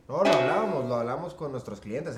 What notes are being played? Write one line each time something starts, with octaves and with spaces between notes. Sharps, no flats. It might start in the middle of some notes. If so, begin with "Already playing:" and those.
D4 F#4 A#4 C5 E5 G#5